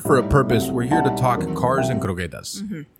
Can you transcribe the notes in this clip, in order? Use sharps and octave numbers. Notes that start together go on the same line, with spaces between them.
A2 G3 D#4
C2 C3 F#3 A3
C2 B2 G3 D#4 F#5 A5
E2 D#3 F#3 C4
C2 C3 F#3 E5 G5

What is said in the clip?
for a purpose. We're here to talk cars and croquetas.